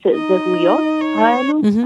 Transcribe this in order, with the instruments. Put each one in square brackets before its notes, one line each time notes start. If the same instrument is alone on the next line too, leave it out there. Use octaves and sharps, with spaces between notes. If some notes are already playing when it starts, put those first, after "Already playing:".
[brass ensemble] D#4 [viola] D#5
[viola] C#5